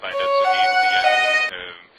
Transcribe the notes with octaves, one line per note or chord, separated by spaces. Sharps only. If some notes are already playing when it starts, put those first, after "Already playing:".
C#5
F#5
D#5